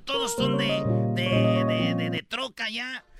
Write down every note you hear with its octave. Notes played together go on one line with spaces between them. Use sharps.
A#4
C#3 G3 A#3 C5
C#5
D#5
A#2 G3 C#4 F4
C#5
A#2 G3 C#4 F4 D#5
D#5
C#5
D#5
F3 C4 F4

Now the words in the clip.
Todos son de, de, de, de, troca ya.